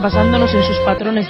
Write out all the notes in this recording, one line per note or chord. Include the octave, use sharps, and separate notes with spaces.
F2 C5
C5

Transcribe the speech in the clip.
basándonos en sus patrones